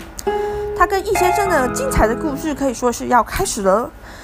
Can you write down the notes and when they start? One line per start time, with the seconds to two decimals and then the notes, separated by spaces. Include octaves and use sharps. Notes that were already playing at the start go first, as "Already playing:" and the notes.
0.27 G#4
1.15 F5 G#5 A5
1.45 E3 G#3 D#6